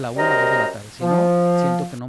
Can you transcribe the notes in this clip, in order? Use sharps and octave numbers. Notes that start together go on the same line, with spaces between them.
F#2 G3 A#4 C5 D#5 A#5
F3